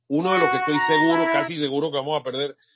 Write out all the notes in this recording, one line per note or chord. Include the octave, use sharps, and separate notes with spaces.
F#4
A#5
E4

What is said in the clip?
Uno de los que estoy seguro, casi seguro que vamos a perder,